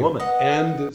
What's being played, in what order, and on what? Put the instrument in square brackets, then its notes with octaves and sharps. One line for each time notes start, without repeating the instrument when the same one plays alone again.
[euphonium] B4 [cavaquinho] D#5 F#5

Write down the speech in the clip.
woman and